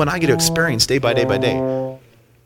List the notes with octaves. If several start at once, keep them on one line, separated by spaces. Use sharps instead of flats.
E3
C3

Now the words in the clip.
and I get to experience day by day by day.